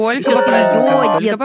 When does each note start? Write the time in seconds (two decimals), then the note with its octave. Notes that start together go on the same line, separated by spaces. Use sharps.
0.24 G#4 C5 C#5 A#5
0.38 A#5 F6 F#6 A6
0.52 C5 D#5 E5 G5
0.71 D4
0.87 C#5 F5 G#5 C#6
1.03 C#5 D#5 F5 A5 C6 D6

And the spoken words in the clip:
Только еще по праздникам. Только детства.